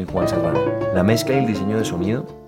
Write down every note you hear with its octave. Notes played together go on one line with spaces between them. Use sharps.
D5
A2 D#5
D5
E3
D5
A2 B4
A2 C#5
A2 C#5
A2 D#5
D#3 E5
D#3
F5
G#3
C4
C4
D#3
E3